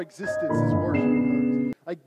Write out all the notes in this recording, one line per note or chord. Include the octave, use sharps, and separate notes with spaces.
D#5 G#6
A#2 D3 E3 B5
A#1
C#3 B3 D4 G#4 C7 E7